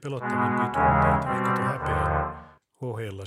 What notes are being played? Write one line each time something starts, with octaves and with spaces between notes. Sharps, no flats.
B2 G#3 B3
D#2 C#3 E3 G#3 C#4
B2 G3 C4
D#2 D3 F3